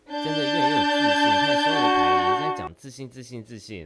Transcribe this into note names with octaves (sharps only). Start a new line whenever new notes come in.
D4 A5 G6
F#4